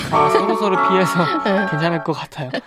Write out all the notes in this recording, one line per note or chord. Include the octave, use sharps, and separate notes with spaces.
F#3 A3 C#6 D6
C#4 E5
G5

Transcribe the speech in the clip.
아마 서로 서로 피해서 嗯， 괜찮을 것 같아요.